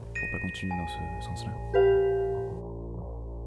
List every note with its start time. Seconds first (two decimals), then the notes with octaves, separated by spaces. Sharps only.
0.15 A#6 D#7
0.71 G#5
1.74 G4 B4 F5